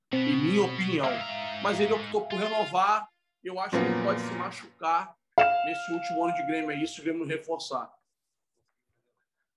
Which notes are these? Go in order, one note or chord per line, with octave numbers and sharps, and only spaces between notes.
B2 B3 C4
G#3 A#3 E5 F5
G#2 A#5
F4
F#2 A#2 F3 F#3 A#3 B3
F5 E7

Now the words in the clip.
em minha opinião. Mas ele optou por renovar. Eu acho que ele pode se machucar nesse último ano de Grêmio aí, se o Grêmio reforçar.